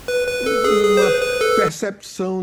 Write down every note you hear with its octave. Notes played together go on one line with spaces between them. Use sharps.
B4
B4
A4
G#4
G#4
C5
B4
B4
A4